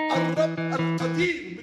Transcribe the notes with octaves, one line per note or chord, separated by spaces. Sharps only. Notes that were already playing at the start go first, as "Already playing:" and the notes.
Already playing: D#4
E3
E3
E3
E3
E3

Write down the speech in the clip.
الرب القدير